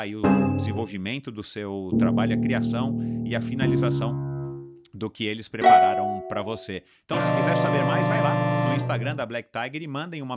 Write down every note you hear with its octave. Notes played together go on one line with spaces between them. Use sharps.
G2 C#3 C4 G#4 E7
D#1
C#2
F#4 E5 F#5
B1 D3 F3 D4